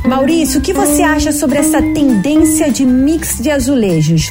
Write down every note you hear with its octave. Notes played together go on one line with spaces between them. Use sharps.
C4
B3
C4
C#4
D4
D#4
D#4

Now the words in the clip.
Maurício, o que você acha sobre essa tendência de mix de azulejos?